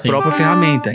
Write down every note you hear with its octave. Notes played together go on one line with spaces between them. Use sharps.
G4
D4